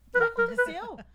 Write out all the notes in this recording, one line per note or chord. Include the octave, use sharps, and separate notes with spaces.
B4
A#4
A#4
B4